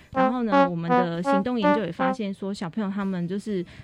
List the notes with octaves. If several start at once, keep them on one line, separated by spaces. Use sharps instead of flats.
C4
C#4
B3
C#4
D4
C4